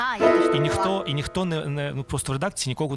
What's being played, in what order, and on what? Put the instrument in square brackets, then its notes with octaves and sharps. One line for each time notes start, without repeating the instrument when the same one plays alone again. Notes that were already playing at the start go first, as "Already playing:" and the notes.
[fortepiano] E4 F4 A4 B4 D#5 E5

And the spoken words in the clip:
А, я теж там і ніхто, була. і ніхто не, не ну просто в редакції нікого